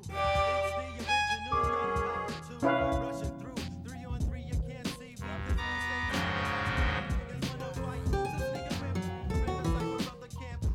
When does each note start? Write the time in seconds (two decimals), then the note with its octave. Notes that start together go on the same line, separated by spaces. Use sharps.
0.13 G4 D5
1.07 G#5
1.52 B2 C#4 G#4 A#4 D6
2.63 C#4 E4 B4 F5
5.19 G2
5.57 B3 A#5 D6
6.09 G#2 C#3 F3 D4 F#4 G5
7.60 C5
7.76 F2
8.13 G4
8.25 G#5
8.39 C5
8.55 F5
8.72 F#2
8.95 F#3
9.30 A4
9.47 F#4
9.64 E3
9.80 A4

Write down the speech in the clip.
It's the original gun clapper too. Rushing through, three on three, you can't see we, cause we stay tight and not too many niggas wanna fight. So sneaking with in the cipher of the camp.